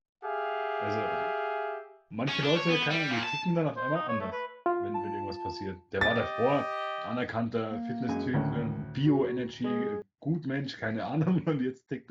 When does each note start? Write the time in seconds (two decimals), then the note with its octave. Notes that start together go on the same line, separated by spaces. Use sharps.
0.23 G4 G#4 E5 F5
2.28 C#4
2.43 D4
2.56 C#5
2.69 B3
2.91 G3
3.11 A#2
3.23 A5
3.77 C5
3.95 D#4
4.08 C#5
4.20 A3
4.32 B4
4.66 F4
4.94 A5
6.01 G4 D#5 A6
7.69 A#3
8.09 F#2 G#3 G#5
8.34 D2 A2 D#3 C#4
9.06 F#4
9.64 G#3 G#4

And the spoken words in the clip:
also Ja. manche Leute, keine Ahnung, die ticken dann auf einmal anders, wenn, wenn irgendwas passiert. Der war davor ein anerkannter Fitnesstyp, ähm, Bio-Energy, äh, Gutmensch, keine Ahnung, und jetzt tickt